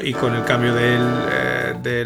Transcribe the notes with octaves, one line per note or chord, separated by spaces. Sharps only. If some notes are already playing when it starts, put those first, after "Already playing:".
F#2 D#3 E4 A4 D5 F#5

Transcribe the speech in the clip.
y con el cambio eh, de